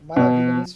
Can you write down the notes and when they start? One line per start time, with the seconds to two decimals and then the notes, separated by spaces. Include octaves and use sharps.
0.16 B2